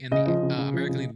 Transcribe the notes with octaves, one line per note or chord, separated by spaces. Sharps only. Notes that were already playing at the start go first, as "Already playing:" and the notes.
C#3 D#5
F3 D#5
C#3
C#3
F3
C#3